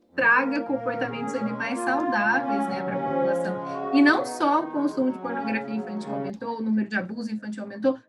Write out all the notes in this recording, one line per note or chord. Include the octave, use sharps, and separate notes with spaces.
F2
A#4
A#3
A#3
A#4
D#3
G#4
C#4
G#3
A#3
F4
F4
A#3
C#4
C#4
F#3
D#2
C#4
F3
G#3
G#3
C#3
F#4
C#3
B3
D#4
D#4
D#3
G#3
F#3
F#3
C#4
C#3
C#3
F#3
D#2
C#3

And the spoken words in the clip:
traga comportamentos ali mais saudáveis, né, para a população. E não só o consumo de pornografia infantil aumentou, o número de abuso infantil aumentou,